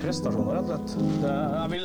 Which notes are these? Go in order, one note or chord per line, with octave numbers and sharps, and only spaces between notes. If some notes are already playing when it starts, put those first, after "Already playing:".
Already playing: F2 D#3
B3
G#3
B3
F2 D#3 G#3 C4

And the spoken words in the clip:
prestasjoner, rett og slett. Det, jeg, vil,